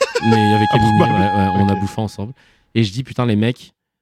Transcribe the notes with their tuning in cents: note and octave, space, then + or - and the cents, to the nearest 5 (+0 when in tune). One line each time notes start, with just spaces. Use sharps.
G#5 +5